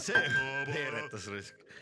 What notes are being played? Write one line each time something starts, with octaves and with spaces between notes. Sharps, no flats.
G6